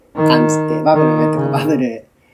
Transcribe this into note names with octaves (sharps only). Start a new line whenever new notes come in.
D#3
D#3
C#3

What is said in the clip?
感じて、バブルの目とかバブル